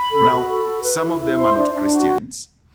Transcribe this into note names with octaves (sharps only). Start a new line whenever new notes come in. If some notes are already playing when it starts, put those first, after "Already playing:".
Already playing: B5
A4
F#4
A4
F#4
B4
E4
E4
C5 C6
D4
D4
F#4